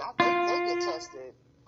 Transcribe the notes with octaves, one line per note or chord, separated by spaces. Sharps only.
F4